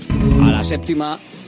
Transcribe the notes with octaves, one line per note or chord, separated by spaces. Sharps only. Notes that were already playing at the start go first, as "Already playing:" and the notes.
D3
C#3
C#3
E2